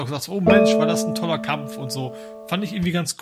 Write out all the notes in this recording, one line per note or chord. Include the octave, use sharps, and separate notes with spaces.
A3 A4 D5 D#7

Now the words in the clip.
auch gesagt, oh Mensch, war das ein toller Kampf und so. Fand ich irgendwie ganz